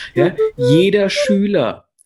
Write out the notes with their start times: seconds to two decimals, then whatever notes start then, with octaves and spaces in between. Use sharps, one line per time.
0.16 F4
0.38 A4
0.59 B4
1.16 D5
1.26 C5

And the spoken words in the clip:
Ja, jeder Schüler